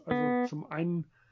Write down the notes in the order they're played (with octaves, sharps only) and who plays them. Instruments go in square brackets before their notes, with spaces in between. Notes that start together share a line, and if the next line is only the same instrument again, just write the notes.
[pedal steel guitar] B3